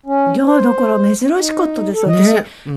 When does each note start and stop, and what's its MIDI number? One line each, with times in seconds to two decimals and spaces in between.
0.06 0.35 61
0.47 1.13 72
1.37 1.89 63
1.94 2.03 69
2.08 2.39 75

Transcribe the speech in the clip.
いやーだから珍しかったです私、ねうん。